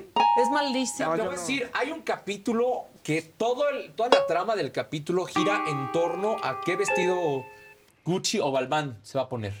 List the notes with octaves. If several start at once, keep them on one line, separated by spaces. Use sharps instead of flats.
G#5 A#5
C#5
D#4 G4 G#4 C#6
G#4 C5 G#5 A5